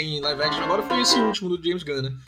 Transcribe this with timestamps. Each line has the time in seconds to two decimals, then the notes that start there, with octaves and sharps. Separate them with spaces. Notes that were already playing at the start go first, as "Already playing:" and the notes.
0.23 A#2
0.42 D3 G#3 A3 C#4
0.57 C#4 D4 C5
0.90 B3 C#4 F4 C5 F5
1.08 C4 D4 E4 F#4 G4 A#4